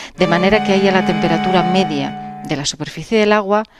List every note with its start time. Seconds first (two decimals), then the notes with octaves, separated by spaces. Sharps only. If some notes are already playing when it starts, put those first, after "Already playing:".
0.19 D3 G#3 D5
0.52 F#5